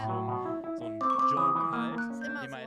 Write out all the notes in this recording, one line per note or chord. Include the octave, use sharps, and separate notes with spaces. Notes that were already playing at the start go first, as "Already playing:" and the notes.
Already playing: A2
F#3
B2
E4
E4
E4
C4 D6
C#6
C4 D6
E3 D#6
E3
A#3 F6
A#3
F#6
C#4
G6
C#4